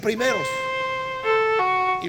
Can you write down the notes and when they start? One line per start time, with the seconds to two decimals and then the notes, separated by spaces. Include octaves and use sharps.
0.20 C5
1.24 A4
1.59 F#4